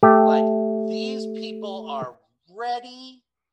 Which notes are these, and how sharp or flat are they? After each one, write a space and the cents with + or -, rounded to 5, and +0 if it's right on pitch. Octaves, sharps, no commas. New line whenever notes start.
A3 +0 G4 +0